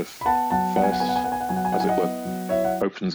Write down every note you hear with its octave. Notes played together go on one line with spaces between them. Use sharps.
B5
B3 F#5 A5
F#3 F#5 A5
B3 F#5
G#5
F#5
B3 G#5
F#5
G#5
B3 F#5
G#5
F#5
F#3 G#5
F#5
G#5
E4 F#5
G#5
D#5 F#5
B3
F#3
E4 C#5 E5
F#5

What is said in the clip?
of first, as it were, opens